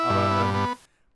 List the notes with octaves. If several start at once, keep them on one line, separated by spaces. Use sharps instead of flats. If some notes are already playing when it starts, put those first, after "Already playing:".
Already playing: E4
G2
B3
B3